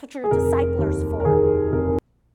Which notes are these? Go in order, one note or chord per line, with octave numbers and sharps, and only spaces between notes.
G#4
F1 A#4
D#2
A#4
D#3 G#4
F1 A#4